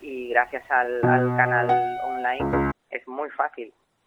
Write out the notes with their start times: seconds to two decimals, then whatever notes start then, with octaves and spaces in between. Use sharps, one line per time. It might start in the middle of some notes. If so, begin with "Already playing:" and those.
1.03 B2
1.69 F#5
2.40 C#2
2.53 C#2